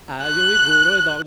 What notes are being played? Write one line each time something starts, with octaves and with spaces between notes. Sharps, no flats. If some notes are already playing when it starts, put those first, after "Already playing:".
F#6